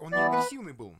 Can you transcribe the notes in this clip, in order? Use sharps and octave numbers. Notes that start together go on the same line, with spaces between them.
E3 B3 E4 D5
B4